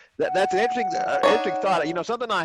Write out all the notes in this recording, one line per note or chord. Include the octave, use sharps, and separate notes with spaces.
F#5
D4 D#4 C#5